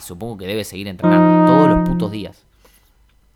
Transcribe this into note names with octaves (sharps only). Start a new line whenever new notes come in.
F3 D#4